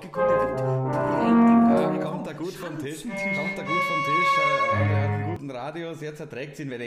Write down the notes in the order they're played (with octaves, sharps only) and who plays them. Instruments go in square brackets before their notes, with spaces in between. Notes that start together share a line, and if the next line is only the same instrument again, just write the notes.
[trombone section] A1 G#4 C5
C3
G#1 D2 C3 D4 E4 A#4
E3 F#3 A3 A#3
D#3 F#3
[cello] G3
C#5
G#2